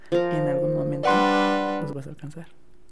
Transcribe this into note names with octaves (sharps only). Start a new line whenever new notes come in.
F3 A#4
G3 D4 B4 D5 F#5 C6